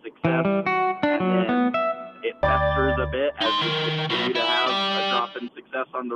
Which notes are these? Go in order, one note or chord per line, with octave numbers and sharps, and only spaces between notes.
E3
G3
F#4
D4
F#3
B3
E5
D2 D5 G5 B5 D6 G#6 A6
D#4 C6
D#3 A#4
B1 B2
E4
G4 D5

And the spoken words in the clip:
success, and then it festers a bit as you continue to have a drop in success on the